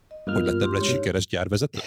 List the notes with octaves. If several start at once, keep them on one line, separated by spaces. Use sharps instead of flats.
D#5
G2 A#3 B3 F4 A#4 F6
D4 G4 C6
G#2 C#5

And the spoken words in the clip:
hogy lett ebből egy sikeres gyárvezető?